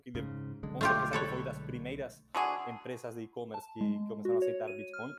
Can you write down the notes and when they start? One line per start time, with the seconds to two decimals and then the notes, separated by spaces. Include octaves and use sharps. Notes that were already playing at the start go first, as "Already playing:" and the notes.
0.15 G#2 C#3
0.63 B1 D3 G#3
0.81 A3 F4 G4
1.13 A4 B4 C#5
2.35 D3 F#4 G#4
3.54 A5
3.81 G#3
4.25 F#4
4.42 C#5
4.67 D#7
4.93 F6